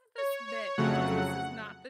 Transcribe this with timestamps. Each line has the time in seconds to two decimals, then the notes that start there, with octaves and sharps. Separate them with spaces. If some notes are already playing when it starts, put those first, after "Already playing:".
0.18 C#5
0.48 C#5
0.78 F2 C#3 F#3 A3 F#5